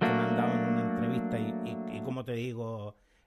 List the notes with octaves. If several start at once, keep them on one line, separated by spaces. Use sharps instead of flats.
F#3 A3 A#3 D4 F#4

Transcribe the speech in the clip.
que me han dado en una entrevista y, y, como te digo,